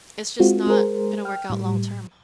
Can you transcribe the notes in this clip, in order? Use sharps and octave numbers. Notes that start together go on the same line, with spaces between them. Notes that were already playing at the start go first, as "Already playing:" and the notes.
G#3 C4 F4 F#4
G#3 G#4 A#4 C5
G5 F6
A2 G3